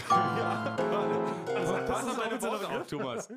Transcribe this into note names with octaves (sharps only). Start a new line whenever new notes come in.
E2 A2 F3 B3 F5 G5 C6 D6
E3 F#3 A3 C4 E4 G#4 C5
C3 A#4 F5 F#5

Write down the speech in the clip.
Ja, warte. Also, das pass ist deine Worte auf, Thomas.